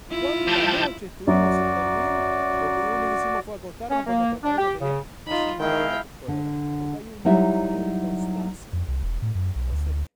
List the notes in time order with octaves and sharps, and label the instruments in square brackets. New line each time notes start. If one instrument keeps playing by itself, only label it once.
[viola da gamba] E4 [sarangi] F4
[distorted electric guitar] F3 G4 [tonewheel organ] A5 G6
[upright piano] F#2 [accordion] F#4 D5
[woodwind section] C#4
A#3
D4
G4
C#3
[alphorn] D#4 [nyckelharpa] F4 B5
[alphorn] D#3 [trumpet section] G#3 E4 F5 [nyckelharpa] G5
[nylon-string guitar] D3
F#3 G3 D#4 E4 E5
[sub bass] F2
C2
E1
A2
F#2
B1
D2